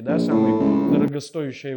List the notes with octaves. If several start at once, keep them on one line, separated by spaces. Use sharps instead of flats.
A#1
A2
C#2
A#1